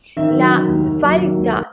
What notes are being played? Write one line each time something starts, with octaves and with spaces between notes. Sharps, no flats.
D#3 E5
F#3
D#3
D#2
D#2
F#3
D#3
D#2